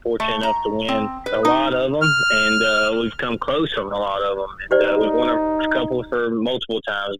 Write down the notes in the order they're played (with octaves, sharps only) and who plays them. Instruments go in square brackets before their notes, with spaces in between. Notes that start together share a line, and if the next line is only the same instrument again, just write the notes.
[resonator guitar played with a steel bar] A3
A#5
C4
B4
D#4
[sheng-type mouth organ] F6
[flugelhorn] D#4 [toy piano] G4 C5 D5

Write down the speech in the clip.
fortunate enough to win a lot of them, and uh, we've come close on a lot of them, and uh, we've won a couple for multiple times.